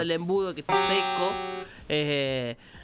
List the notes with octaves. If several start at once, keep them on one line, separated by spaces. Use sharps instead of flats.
F#3 G4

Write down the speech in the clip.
del embudo que está seco. Eh,